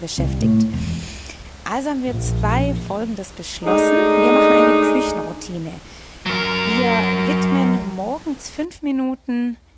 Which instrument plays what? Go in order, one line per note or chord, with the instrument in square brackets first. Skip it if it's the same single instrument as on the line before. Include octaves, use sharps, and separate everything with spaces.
[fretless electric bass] C2
A2
E1
[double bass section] A#1
[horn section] G#3 A3 D4 D#4
[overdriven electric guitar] F#3 A#4